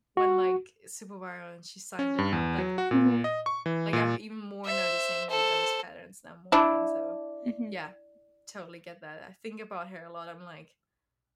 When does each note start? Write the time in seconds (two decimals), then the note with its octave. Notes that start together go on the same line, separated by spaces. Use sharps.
0.17 F#4
1.99 C#4
2.18 G2
2.33 E2
2.58 F#3
2.78 F#4
2.91 A#2
3.24 D#5
3.46 C#6
3.66 E3
3.93 A#2
4.66 C5 E5
5.30 A4 C5
6.52 D4 E4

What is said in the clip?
when like super viral and she signed a con like mm-hmm. like i'm even more noticing the, those patterns now more and so mm-hmm. yeah totally get that i think about her a lot i'm like